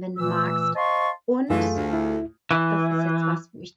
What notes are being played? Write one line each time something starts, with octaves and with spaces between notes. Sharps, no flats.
A#2 E3 A3 E6
C5 D#5 F5 A5 C6 C#6
F#2 D3 E3 A3 F4 G#4
D2
E4
E3